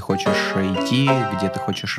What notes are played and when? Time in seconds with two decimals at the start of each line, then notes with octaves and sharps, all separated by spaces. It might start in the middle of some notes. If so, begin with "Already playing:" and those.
0.10 G4
0.26 G3 A#3 G#4 C#5 D#5
0.74 C#4 E4 B4 F7
1.07 G4 C5 E5 G5 A#5 E6
1.73 F#7